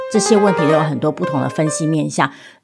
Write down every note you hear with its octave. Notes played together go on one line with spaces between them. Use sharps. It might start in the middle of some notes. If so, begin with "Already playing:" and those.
Already playing: C5
G4
G#4
G#4
A#4
D5
D#5
C5
D5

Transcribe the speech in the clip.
这些问题都有很多不同的分析面向。